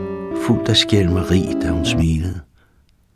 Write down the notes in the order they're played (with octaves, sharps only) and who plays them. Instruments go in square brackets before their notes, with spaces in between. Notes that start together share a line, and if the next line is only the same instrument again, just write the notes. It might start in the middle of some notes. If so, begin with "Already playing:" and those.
Already playing: [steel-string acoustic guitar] F#2 G3
E4
E4
[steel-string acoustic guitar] G#3 [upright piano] G#4
[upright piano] G4
[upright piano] C#4 [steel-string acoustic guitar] E4
[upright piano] C4
[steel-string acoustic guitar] A#2 [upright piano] B3